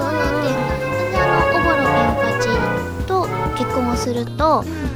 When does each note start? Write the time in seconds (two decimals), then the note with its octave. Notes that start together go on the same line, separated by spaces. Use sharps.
0.11 G2 B4
0.45 D3 F3 G#3 C5
0.80 G2 C5
1.14 D3 F3 G#3 C#5
1.48 G2
1.82 D3 F3 G#3
2.16 G2 C#5
2.39 B4
2.50 D3 F3 G#3 A#4
2.61 B4
2.85 G2
3.19 D3 F#3 G#4
3.30 A4
3.53 G2
3.86 D3 F#3